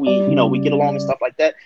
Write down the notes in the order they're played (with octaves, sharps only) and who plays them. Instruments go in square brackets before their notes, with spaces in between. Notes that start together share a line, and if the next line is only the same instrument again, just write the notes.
[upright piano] G3 D5
C#3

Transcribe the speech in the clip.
We, you know, we get along and stuff like that.